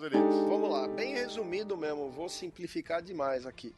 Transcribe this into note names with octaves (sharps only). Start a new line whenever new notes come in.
G#3 D4 D#4 G4 A4